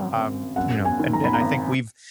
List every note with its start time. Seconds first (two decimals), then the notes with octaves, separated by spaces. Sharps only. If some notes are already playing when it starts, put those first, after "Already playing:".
Already playing: G#1 F#2
0.14 G#1
0.56 F#2 F#5
0.85 G#5
0.99 D#3
1.13 A#5
1.24 B5
1.34 A#5
1.41 G#1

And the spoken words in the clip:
Um, you know, and and I think we've